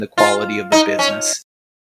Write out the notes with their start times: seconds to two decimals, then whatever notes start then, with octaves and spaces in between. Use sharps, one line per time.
0.18 F4
0.72 D#4
0.99 C#4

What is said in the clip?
the quality of the business.